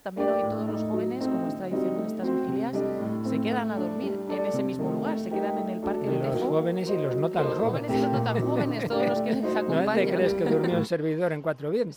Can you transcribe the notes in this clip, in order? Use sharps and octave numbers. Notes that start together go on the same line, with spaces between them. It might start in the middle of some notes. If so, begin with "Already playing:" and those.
A#3 D4 G4 D5
A2
A3 D#4
F#3
A3 C4 D#4 F#4
D3
G3 C4 D#4 F#4
A3
C4 F#4 C5
C3
G3 D4 A4 D#5
A2
A3 C4
A3
D4 A4
G3
D4 A4 D5
C3
D#3 A3
A3
D#4 G4 A#4
A3
D4 F#4 A4
D#3
F#3 A#3
A#3
F#4 C5 D#5
F#3
A#3 D#4 A4 C5
A#2
A3 C4 G4 A#4
A#2
F#3 C4 D#4
D3
A3 D4 G4 D5
A3
D#4 F#4 C5 D#5
C3
G3 A#3
G3
A#3 F#4 A#4
A2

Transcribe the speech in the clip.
También hoy todos los jóvenes, como es tradición en estas vigilias, se quedan a dormir en ese mismo lugar, se quedan en el parque de Los jóvenes y los no tan los jóvenes. y los no tan jóvenes, todos los que les acompañan. ¿No te crees que durmió un servidor en cuatro vientos?